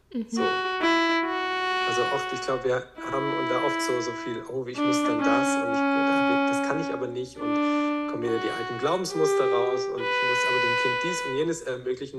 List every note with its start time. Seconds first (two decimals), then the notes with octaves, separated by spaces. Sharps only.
0.38 F#4
0.82 E4
1.25 F#4
3.01 E4
4.76 D4
5.20 C#4
5.64 C#4
7.39 D4
8.26 F#4
9.14 G4
10.01 B4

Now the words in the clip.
Mhm. So. Also oft, ich glaube, wir haben und da oft so, so viel, oh, ich muss dann das und ich, das kann ich aber nicht und kommen wieder die alten Glaubensmuster raus und ich muss aber dem Kind dies und jenes ermöglichen.